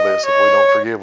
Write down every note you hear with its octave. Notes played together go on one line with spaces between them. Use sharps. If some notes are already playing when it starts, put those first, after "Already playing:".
Already playing: D#5
C#5